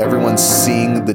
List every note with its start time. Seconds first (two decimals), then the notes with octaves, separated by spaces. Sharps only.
0.03 A1 G2 F3 C4 E4 G4
0.26 F4
0.49 A1 G2 F3 C4 F4
0.94 D3 A3